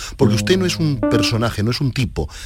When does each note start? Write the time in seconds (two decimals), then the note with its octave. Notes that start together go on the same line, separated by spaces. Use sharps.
0.22 G#2
1.03 D4